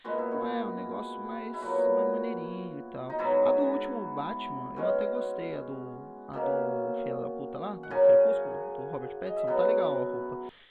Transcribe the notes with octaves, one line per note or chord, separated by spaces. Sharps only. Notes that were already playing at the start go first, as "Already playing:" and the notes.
A#2 G#3 B3 F#4
E4
F#4
E4
A#2 F#3 B3 F#4
D#4
G#2 F#3 B3 E4
B2 G#3 C#4 F#4
B2 A#3 C#4 E5
F#5
F#2 C#3 F#3 G#5
D#5
E5
B2 F#3 B3 F#5